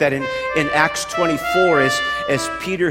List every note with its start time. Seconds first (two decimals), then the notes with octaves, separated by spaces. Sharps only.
0.20 C5
0.51 D5
1.13 E5
1.43 F5
1.74 D5
2.36 E4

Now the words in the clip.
that in, in Acts 24, as, as Peter